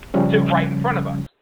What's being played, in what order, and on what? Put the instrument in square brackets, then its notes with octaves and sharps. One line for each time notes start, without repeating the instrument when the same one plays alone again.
[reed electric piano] C#3 F3 G3 C#4